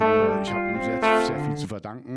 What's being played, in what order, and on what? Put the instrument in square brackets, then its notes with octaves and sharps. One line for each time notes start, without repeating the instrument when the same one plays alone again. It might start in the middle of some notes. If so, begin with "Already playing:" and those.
Already playing: [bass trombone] A3 [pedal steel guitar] A4
[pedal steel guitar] G3
F4
C4
[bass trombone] A3 [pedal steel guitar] F4
[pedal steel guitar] D3